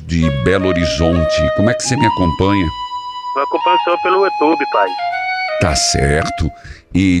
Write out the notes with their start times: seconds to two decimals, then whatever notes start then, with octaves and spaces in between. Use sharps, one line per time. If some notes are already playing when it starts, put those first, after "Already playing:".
0.22 C#5
0.59 D#5
0.78 D#5
0.97 D#5
1.11 C#5
1.16 D#5
1.84 G#5
1.97 A#5
2.10 B5
3.55 G#5
3.61 A#5
3.79 G#5
4.73 A#5
4.86 G#5
4.98 F5
5.11 F#5
5.48 D#5
5.68 F5